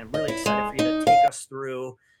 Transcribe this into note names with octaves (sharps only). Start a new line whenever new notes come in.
D#5
E4
G#3
D#4
F5